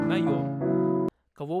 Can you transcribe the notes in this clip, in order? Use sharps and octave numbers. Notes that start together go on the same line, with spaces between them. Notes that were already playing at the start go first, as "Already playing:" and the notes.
Already playing: A2 E3 A3 D4
C#3
F#3 B3 E4